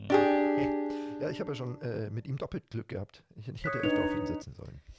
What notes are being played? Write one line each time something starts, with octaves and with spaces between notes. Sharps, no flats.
D4 G4 G#4
C#5 D#6 F#6 B6
D4 D#4 B4 F7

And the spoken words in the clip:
ja, ich habe ja schon äh, mit ihm doppelt Glück gehabt. Ich, ich, hätte öfter auf ihn setzen sollen.